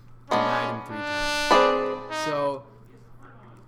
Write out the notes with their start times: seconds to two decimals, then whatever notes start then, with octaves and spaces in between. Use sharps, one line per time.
0.30 G#3 B3 C#4 D4
0.91 D4
1.51 C4 E4 G#4 B4 D5
2.10 D#4